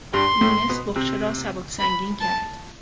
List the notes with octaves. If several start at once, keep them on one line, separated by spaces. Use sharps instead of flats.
G2 G3 C6
A2 A3
B2 B3
C3 C4
B5
A5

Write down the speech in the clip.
یونس بخچه را سبک سنگین کرد.